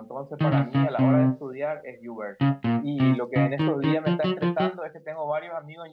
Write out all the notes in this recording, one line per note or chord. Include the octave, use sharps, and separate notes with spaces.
D#3
C#3
C#3
C3
C#3
A#2
C3
C#3
D#3
D#3
F3
F#3
F3
F#3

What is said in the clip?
Entonces, para mí, a la hora de estudiar, es YouVersion. Y lo que en estos días me está estresando es que tengo varios amigos en